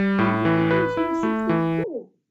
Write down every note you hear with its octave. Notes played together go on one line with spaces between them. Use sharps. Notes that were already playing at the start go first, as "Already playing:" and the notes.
Already playing: G3
A2
E3
B4
E4
A3
E3